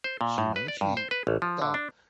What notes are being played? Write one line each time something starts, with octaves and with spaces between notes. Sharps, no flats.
C5
A#2
A2
B4
D5
G2
C5
B4
A1
F3
D3
D4